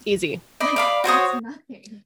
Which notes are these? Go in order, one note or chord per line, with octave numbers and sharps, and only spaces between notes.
D5 D#5 B5
D5 F5 B5
F#4 C5 C#5 D#6